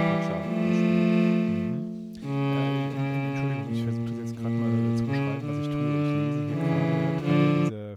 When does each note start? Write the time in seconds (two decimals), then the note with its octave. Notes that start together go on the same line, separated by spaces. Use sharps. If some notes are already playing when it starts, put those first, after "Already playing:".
Already playing: E3 G3
0.47 F3 A3
2.26 C#3
2.96 C#3
3.68 A#2
4.38 A#2
5.10 C#3
5.46 D3
6.52 C#3 E3
7.23 D3 F3